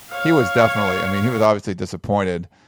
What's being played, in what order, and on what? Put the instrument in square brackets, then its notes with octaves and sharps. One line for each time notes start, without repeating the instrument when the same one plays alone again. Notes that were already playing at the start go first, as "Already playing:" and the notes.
[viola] C#5 F5